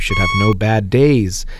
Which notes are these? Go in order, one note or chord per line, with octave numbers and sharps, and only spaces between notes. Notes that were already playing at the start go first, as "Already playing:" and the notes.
C#6